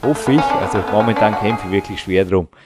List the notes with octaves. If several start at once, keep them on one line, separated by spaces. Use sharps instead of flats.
G#3
A3
B3
C#4
D4
B3
A3
B3
C#4
D4
F#4
G#4